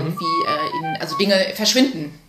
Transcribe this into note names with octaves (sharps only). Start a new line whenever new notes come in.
D6
C#6
D6
C#6
B5
G5
C#6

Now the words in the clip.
irgendwie äh, in, also Dinge verschwinden.